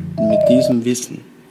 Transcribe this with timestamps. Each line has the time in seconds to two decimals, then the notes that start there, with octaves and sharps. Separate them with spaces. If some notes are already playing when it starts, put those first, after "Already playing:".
Already playing: F#2 D3 F3
0.18 E5
0.30 D#5
0.43 D5
0.56 D#5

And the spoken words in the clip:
mit diesem Wissen